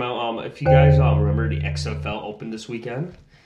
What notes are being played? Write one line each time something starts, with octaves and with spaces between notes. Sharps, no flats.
E2 D3 C5 G5